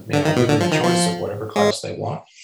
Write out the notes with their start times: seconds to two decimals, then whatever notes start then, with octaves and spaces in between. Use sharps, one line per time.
0.13 D3
0.25 D#3
0.37 B2
0.49 D3
0.61 F3
0.72 D#3
0.84 F3
1.56 G#3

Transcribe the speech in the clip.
to me. I'll give them a choice of whatever class they want.